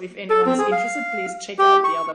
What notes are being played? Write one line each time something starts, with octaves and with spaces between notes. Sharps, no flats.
A4
C4
G#4
F5
G4
C#6